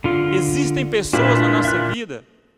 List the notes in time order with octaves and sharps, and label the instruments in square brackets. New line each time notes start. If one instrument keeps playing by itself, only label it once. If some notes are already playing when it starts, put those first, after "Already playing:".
[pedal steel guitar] D3 F4
[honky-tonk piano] A#2 [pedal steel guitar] D4 E4 B4
[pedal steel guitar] E5 F#6